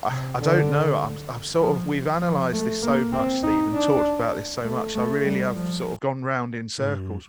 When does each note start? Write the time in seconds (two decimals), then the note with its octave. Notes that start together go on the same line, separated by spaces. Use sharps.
0.09 C3
0.40 D3
1.61 F3
2.22 F3
2.52 A3
2.82 A#3
3.12 C4
3.43 D#4
3.73 D4
4.64 A3
4.95 A3
5.24 G3
5.55 F3